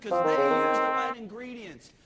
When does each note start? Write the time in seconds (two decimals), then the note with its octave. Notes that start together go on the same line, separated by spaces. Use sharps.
0.11 F3 C4
0.24 D#3
0.37 C#3
0.50 D#3